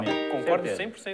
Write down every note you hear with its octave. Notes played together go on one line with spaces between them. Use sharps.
D#4 G4 A#4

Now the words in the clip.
Ademir. concordo Certeza.